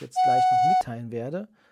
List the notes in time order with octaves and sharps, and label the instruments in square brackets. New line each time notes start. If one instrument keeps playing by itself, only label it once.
[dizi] F#5